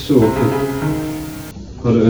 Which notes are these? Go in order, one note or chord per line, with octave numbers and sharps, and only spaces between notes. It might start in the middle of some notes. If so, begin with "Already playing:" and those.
C3
C#3
C#3
D#3